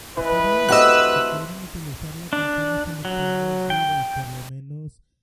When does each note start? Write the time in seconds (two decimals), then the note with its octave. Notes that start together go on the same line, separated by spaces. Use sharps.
0.17 E3 B4 D#5
0.69 A3 C4 F#4 G4 D#5 E6 F#6
2.33 D4
3.05 F#3
3.70 G5